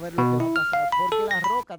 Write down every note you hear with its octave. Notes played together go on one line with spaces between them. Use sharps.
B2
E4
F6
F5
B5
A4
A#6
B5